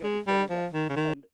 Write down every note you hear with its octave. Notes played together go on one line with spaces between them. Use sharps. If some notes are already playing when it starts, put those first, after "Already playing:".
G#3
G3
F3
D#3
C#3
D#3